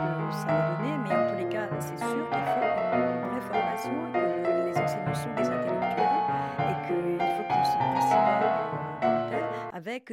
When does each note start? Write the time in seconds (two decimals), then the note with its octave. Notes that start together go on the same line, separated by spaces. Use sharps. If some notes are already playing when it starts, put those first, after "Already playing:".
Already playing: D#3 E5 F#5
0.19 G#3
0.49 D#3 E5
0.79 G#3
1.10 A#2 D#5 F5
1.41 F3
1.71 D3
2.01 A#3
2.32 C#3 F5 G5
2.47 E5 F#5
2.62 A3 D#5 F5
2.78 E5
2.92 B2 D#5 F5
3.23 G3
3.53 A3 F5 G5
3.84 B2
4.14 F3 D#5 F5
4.45 F3 E5
4.75 D3 D#5 F5
5.07 D3
5.37 B2 E5
5.52 D#5
5.67 F#3 E5
5.82 F5 G5
5.97 A3 F#5 G#5
6.28 C#3
6.58 D3 F5 G5
6.89 F3
7.19 F3 F5 G5
7.50 C#3 F#5 G#5
7.80 C3 G5 A5
7.95 G#5 A#5
8.11 G#3 E5 F#5
8.26 D#5 F5
8.41 A3 E5 F#5
8.72 D3
9.02 A#2 E5 F#5
9.32 A3 D#5 F5